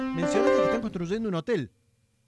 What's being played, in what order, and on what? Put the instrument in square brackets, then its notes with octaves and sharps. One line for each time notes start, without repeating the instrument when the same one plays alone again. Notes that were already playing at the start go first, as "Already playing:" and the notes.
Already playing: [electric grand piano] C4
D4
G4
C5
D5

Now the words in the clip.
Mencionaste que están construyendo un hotel.